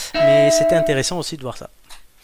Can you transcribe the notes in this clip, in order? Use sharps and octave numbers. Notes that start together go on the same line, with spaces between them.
D#4 E5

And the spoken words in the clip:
Mais c'était intéressant aussi de voir ça.